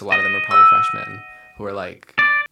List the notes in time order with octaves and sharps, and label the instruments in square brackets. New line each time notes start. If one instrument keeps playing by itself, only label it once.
[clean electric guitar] D#5
[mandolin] F#5 E6
[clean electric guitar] D5